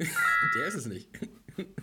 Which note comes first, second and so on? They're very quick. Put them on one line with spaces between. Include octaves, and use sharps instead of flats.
F6 B6 A#6 E6 G#6